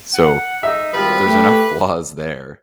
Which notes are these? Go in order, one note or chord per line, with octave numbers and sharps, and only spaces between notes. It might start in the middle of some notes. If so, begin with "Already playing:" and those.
F#5
D#4 E5
G#1 F3 G3 F#4 B4
A3 G4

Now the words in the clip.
So there's enough flaws there.